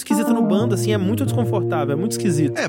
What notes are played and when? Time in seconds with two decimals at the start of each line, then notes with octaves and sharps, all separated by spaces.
0.10 D4
0.27 A#3
0.44 G#3
0.60 A#2
0.93 G#2
1.26 A#2